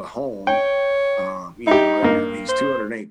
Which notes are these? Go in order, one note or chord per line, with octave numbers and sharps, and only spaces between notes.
C#5 G5
D#4 E4 G4
G2 A#3
C5